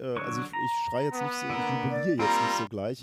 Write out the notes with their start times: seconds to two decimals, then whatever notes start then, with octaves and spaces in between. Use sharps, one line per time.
0.16 D3 F#3 C#6
0.53 A#5
1.12 B3
1.50 D3 A#3
1.91 D5
2.19 G3 A#3 C4 F4 A#5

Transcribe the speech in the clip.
Äh, also ich, ich schreie jetzt nicht so, ich jubiliere jetzt nicht so gleich.